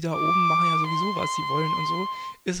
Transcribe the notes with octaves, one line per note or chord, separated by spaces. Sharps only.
D6
C6
C6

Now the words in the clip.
da oben machen ja sowieso, was sie wollen und so, ist